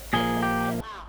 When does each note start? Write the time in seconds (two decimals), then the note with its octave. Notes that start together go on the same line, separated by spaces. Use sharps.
0.13 A#2 F3 A#3 G#4
0.43 G4